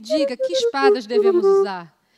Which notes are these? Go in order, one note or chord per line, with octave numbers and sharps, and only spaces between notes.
D#5
C#5
C5
C5
A#4
G#4
G#4
G4
F4
G4